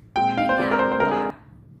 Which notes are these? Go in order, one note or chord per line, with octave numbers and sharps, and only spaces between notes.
A#2 G#3 C4 G5
F5
C5
D3 G#3 C4 D5
A#4
C5
C5
D3 G#3 C4 A#4
G#4